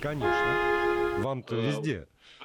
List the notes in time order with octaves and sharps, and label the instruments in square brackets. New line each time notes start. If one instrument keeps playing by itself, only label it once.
[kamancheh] F4 G#4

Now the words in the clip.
Конечно. Вам-то э, везде.